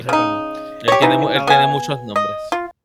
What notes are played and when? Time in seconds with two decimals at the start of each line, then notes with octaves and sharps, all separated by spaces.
0.09 C#3 D#4
0.88 G4 C#5
1.02 E3 D#4
1.47 B3 G#5
2.16 D#5
2.52 F4